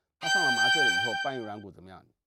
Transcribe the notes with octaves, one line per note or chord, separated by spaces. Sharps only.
G5 G6